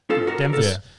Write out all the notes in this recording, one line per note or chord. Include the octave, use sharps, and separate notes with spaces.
F4 A4
F#4 A#4
A#4
A4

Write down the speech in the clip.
Yeah, Denver's Yeah.